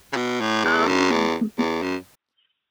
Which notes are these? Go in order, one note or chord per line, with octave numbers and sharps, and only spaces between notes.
C#3
B2
A2
E2
F#2
E2
E2
F#2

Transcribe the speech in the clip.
um.